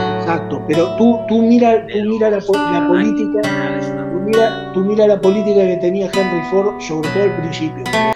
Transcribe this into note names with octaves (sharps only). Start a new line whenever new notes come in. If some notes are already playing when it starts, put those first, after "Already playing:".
Already playing: A2 F#3 F#4
E4
D4
C#3 G3
F#4
E4
B3
B2 F#3 B3
B3
A3